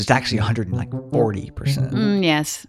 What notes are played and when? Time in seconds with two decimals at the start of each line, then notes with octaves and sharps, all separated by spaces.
0.12 B2
0.32 A2
0.72 B2
0.92 C3
1.12 D3
1.66 C#3
1.79 C3
1.93 B2
2.02 C#3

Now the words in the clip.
It's actually 140 percent. Mm, yes.